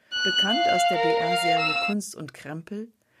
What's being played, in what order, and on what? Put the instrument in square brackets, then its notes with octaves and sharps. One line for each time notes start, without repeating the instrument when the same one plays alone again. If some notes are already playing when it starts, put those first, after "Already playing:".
[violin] F#6
F5
A#4
F5
E6